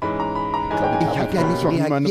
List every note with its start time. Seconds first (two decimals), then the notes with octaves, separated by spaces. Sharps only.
0.02 G#2 E3 G#3 C#4 B5
0.20 A#5
0.35 B5
0.54 A#5
0.70 G#2 E3 G#3 C#4 G#5
0.84 G5
0.93 G#5
1.38 B2 A#3 C#4 G4 B5